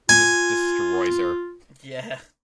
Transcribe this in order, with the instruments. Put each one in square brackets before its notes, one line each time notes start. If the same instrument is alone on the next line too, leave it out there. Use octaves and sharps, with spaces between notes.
[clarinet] F4 [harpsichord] G#5